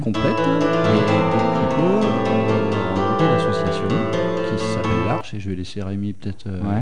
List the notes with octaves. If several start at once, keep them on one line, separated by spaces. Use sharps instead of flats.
A2 E4
E3
E3 D4
F4
A2 E4
D4
E2 C4
E2
A#3
C3
A3
E3
A2 G3
F3 A3
F3 A#3
A2 F4
G2 G4
E3
E3
G2
A2
F3
F3
A2
A2 A4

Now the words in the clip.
complète Ouais. et depuis peu, euh, on a monté une association qui s'appelle l'Arche et je vais laisser Rémi peut-être euh, Ouais.